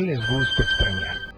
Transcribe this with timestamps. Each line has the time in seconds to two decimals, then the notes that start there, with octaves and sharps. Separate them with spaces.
0.21 G6